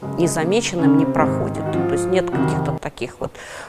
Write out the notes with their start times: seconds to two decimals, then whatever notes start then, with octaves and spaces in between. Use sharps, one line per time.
0.02 F#2 C#3 G#3
0.22 G#3
0.41 A#3
0.78 C#3 C#4
0.97 C3 C4
1.17 G#2 C3 D#3 C4
1.55 D#3 D#4
1.66 F#4
1.74 F3 F4
2.32 F2 C3 D#3 F#3 F#4